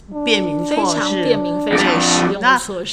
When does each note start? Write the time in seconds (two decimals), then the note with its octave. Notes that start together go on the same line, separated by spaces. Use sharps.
0.14 D4
1.72 F2 D5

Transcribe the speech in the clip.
便民措施，非常便民，非常实用的措施。